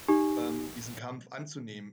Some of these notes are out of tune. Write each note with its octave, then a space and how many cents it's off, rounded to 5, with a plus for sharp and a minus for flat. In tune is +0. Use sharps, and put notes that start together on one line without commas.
D#4 -10 G4 +0